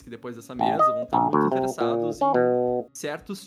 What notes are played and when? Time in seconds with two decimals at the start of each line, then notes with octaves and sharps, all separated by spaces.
0.59 A1
0.79 D#5
1.13 A#1
1.33 D2
1.52 C3
1.81 A#2
2.21 C#4
2.34 B2